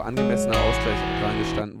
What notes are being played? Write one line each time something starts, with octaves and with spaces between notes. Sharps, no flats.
F#3 G#3
A1 E3 F#4 G#4 B4